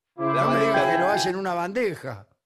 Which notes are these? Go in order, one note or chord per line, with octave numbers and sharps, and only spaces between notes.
C#3 E4 C5 D6
F5 G5 G#5 G6 G#6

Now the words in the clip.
La no me bandeja digas de que la lo pie- hace en una bandeja.